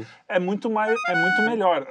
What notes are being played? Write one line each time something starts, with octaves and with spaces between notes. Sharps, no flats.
F#5
D#6
F5
F#5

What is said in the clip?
né? É muito, mais, é muito melhor.